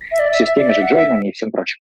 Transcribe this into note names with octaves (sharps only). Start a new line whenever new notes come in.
E5
D5
E5
E5
D5
E5
F#5
E5